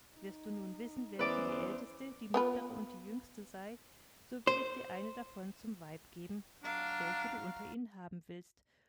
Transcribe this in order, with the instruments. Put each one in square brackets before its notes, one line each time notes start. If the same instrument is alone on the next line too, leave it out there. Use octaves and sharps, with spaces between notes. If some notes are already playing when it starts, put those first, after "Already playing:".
[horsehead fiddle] D#4
[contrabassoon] E2 [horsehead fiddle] C#4 C5 [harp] B4 D5 D6
[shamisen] B3 F4 B4
[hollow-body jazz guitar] C5
[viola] F#3 F5 [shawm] D4 [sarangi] A#5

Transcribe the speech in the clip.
Wirst du nun wissen, welche die älteste, die mittlere und die jüngste sei, so will ich dir eine davon zum Weib geben, welche du unter ihnen haben willst,